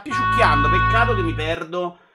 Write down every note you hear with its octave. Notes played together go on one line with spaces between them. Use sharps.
A1 F#4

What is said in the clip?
piaciucchiando. Peccato che mi perdo